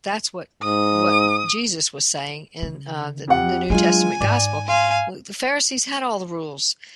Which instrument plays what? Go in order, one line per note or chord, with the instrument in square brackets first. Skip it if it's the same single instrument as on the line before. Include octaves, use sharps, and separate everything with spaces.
[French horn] G#2 [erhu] D#6
[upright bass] C#3
[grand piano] F2 G4 F#5
[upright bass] F#3 D4 [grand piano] G#3 F4 [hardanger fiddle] G#5
[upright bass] G#2 [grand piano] D5
[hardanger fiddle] F5 G#5 [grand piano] C6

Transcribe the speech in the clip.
That's what what Jesus was saying in uh, the, the, New Testament gospel. The Pharisees had all the rules,